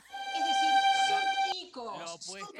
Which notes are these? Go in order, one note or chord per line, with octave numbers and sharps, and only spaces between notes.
G5